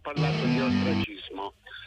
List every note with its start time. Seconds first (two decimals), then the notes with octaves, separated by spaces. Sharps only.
0.17 E2 D#3 F#4
0.31 G3 A3
0.45 B2 B3
0.70 G2
0.87 E4